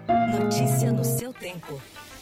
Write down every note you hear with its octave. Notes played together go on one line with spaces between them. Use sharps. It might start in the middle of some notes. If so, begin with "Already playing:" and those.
A#2 F5
G#3
C3
A#3